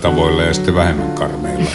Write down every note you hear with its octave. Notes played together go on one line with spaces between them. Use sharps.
D3 F#4
F#3
D3 F4
F#3 F4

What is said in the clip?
tavoilla ja sitten vähemmän karmeilla.